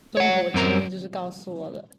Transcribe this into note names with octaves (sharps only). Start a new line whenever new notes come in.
C#5 F#5
F#2 C4 A#4 A#5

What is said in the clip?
生活经验就是告诉我的。